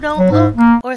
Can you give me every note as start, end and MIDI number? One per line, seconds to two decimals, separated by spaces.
0.19 0.29 54
0.31 0.47 44
0.56 0.74 58